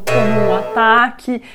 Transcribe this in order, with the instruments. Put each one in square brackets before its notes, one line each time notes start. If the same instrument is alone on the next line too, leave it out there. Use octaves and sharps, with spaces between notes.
[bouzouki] B2 D#5 E5 [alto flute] A4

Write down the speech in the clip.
como um ataque?